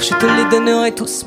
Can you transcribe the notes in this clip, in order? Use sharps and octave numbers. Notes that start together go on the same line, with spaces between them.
F4
G4
D4 F4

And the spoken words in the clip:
Je te les donnerai tous.